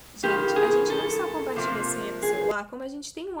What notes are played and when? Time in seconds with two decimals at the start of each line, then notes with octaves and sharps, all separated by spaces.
0.23 A2 F3 A#3 G4
0.56 G#4
0.90 A4
1.56 C3 F3 A#3
2.22 G#4